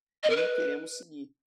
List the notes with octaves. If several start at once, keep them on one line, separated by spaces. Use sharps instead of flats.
D#5
A#4
B4